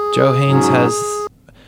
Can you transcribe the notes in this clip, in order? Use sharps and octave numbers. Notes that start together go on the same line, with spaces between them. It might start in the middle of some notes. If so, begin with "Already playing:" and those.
Already playing: G#4
G#2 F#3 C#4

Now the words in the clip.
Joe Haynes has